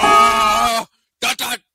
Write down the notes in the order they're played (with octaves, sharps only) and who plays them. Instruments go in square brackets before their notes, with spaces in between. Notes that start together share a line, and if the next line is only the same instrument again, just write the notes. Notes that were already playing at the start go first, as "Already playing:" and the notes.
[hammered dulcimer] G#4